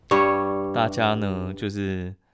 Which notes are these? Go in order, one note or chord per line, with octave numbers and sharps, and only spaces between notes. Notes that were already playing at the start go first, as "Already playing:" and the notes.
G2 G3 C#5